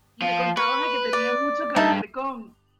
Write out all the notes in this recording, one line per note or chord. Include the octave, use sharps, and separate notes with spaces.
F3
B4 C#6
D5
G2 D#4 E5 A5